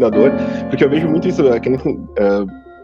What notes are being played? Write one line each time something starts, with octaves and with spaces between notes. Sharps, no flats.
E2 C3 F3 A3 C#4 D5
E2 C3 F3 A3 C#4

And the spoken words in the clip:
da dor, porque eu vejo muito isso, aqui, uh,